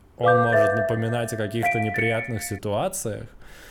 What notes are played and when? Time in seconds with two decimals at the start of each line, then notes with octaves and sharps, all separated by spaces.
0.24 B4 F5 D6 G6
0.53 E5 G6 A6
1.63 F5 B6 D7
1.94 A6 C#7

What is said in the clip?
он может напоминать о каких-то неприятных ситуациях.